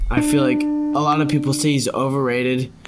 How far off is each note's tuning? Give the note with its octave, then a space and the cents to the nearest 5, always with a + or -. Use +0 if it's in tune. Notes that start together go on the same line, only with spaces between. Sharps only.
D4 +25